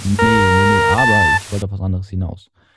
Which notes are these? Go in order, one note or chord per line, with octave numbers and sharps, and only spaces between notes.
A#4
A5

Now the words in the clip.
Nee, nee, nee, aber ich wollte auf was anderes hinaus.